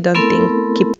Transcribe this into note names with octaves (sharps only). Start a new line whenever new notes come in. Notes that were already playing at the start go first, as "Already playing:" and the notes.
A3 B3 C4 E4 A4 A#4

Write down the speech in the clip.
don't think keep